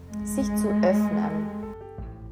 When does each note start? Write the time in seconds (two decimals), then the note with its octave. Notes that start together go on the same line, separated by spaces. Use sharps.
0.12 G#3